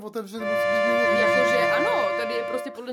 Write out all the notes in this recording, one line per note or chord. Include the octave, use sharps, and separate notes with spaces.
F4 D5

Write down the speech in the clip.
otevřený, musí bys měl využít. Jakože no. ano, tady je prostě podle